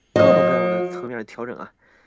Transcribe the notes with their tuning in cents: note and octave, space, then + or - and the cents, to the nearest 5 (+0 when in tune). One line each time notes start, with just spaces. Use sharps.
F3 +45 D#5 +0